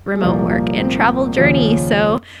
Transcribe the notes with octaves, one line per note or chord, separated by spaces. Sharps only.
G#3
C2 A#2 F3 A#3
A#3
C4
D#2 C#3 F3 C#4